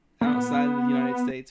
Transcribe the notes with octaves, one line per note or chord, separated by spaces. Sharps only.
A#3
B3